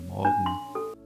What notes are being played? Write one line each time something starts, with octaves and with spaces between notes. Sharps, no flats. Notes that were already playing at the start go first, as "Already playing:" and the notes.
D4
C6
A4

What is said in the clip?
morgen,